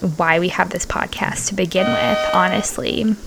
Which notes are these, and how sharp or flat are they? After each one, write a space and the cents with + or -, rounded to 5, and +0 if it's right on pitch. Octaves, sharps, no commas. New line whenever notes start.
D#5 +0 G5 -45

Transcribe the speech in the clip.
why we have this podcast to begin with. Honestly.